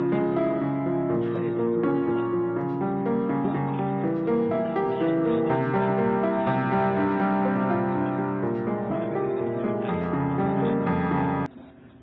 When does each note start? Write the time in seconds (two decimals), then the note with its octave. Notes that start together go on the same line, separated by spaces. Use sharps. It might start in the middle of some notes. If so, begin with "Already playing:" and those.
Already playing: C#3 F3
0.12 G#3
0.36 E4
0.61 C#3
0.86 F3
1.09 A#2
1.34 F3
1.59 A#3
1.83 C#4
2.07 A#2
2.33 F3
2.56 C#3
2.81 G3
3.06 A#3
3.29 C#3
3.54 C#3
3.79 G3
4.03 E3
4.27 A#3
4.51 E4
4.76 G4
5.01 E3
5.25 A#3
5.50 C3
5.74 G3
5.98 A#3
6.23 E4
6.47 C3
6.72 G3
6.96 G2
7.20 G3
7.45 C4
7.70 F4
7.94 G2
8.18 G3
8.42 A#2
8.67 G#3
8.91 E4
9.15 G4
9.40 A#2
9.64 G#3
9.88 F2
10.13 C#3
10.38 G3
10.62 A#3
10.87 F2
11.11 C#3